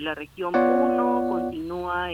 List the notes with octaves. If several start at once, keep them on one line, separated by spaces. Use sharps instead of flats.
B3 F4 C#5 D5 F#5